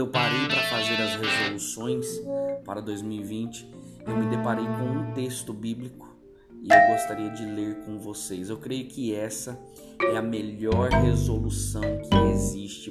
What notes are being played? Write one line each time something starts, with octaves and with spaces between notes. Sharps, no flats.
D3
A3
D3 C4
A4
C#4
A#2 A3
E5 F5 G5 A6 A#6
F4 F#4 C#5
F#2
G1 D3 E5 A#5
D5
F#1 F#2 G3 A#4 B5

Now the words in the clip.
eu parei para fazer as resoluções para 2020, eu me deparei com um texto bíblico e eu gostaria de ler com vocês. Eu creio que essa é a melhor resolução que existe